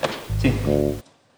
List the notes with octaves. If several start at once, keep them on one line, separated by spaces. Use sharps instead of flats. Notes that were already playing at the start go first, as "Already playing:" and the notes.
G#1
D2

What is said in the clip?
Sí.